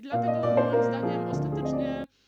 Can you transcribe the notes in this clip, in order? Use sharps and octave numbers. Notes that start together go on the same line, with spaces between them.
A#2 F5
D#5
A#2 D5
C5
A#3 A#4
F3 G#4
D2
G#4
C4 D#5
D5